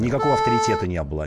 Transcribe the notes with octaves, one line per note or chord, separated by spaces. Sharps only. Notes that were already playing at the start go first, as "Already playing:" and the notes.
A4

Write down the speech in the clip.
Никакого авторитета не было.